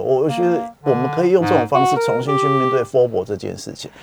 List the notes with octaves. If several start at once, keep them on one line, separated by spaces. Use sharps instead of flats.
A#3
D3
G#2
F#4
A#4
G4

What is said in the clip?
我觉得我们可以用这种方式重新去面对 FOMO 这件事情。